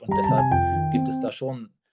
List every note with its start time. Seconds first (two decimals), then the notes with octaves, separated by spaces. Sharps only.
0.08 G3 A#5
0.24 C3 A5
0.38 G#5
0.51 F2 G5
0.72 D#3
0.94 C4